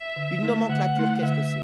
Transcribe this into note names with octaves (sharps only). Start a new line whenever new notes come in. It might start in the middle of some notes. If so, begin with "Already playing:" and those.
Already playing: E5
D3
A3 E4
D3 F#5
A3 E4
D3 E5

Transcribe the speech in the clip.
Une nomenclature, qu'est-ce que c'est?